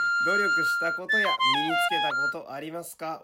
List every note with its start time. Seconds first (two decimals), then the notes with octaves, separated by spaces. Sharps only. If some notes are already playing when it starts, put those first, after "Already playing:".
Already playing: F6
1.09 A6
1.25 C6
1.39 C6
1.54 G#5
1.69 F5
1.90 G#5
2.11 F6